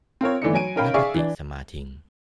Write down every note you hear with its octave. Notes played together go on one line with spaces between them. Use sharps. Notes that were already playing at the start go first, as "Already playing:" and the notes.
C4 F4 A#4 C#5
G1 E3 A3 D4 D#4 C#7
F#3 G#5 D7 D#7
C#4 D#4 A#4 F5 G5 B5
G#4 D5 E5 F5 C#6
E3 D4